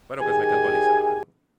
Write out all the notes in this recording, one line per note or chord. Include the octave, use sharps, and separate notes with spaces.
D#3 G4 G#4 G#5